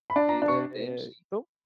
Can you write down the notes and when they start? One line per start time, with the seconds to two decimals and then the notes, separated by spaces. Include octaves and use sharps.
0.10 B5
0.16 D4
0.29 A#5
0.42 D4
0.48 C#6